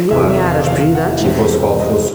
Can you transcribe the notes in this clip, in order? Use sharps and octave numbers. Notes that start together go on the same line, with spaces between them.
F1 E2 C3 E3 E5
E5
F5
F5
F5
F#5
E2 B2 G3 C4 E5
D#5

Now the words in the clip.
realinhar claro. as prioridades. E fosse qual fosse